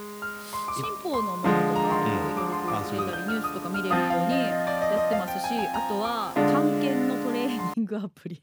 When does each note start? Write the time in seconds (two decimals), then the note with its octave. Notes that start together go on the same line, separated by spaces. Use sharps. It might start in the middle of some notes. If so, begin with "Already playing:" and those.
Already playing: G#3
0.22 F6
0.53 C6
0.68 D6
0.84 D6
1.13 C6
1.44 D3 F3 G#3 C6
1.75 A#5
1.90 C6
2.37 D6
2.52 C6
2.68 D6
2.98 D#6
3.13 G6
3.28 F6
3.44 D#6
3.74 F6
3.90 F3 C4 F4 D#6
4.10 F5
4.31 D#5
4.51 D#5
4.67 D5
4.82 D#5
4.97 D#5
5.13 F5
5.28 G5
5.44 G#5
5.59 G#5
5.74 A#5
6.05 D6
6.36 D3 G#3 D4 F4
7.59 C6